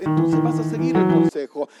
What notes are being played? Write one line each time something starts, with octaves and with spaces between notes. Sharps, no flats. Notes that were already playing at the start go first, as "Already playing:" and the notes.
D#3
E3
D#3
E3
F#3
E3